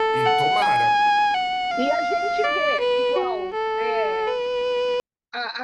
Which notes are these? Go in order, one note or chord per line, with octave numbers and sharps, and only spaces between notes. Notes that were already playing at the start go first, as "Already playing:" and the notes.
Already playing: A4
F#5
G#5
F#5
F5
D5
B4
F#4
A4
B4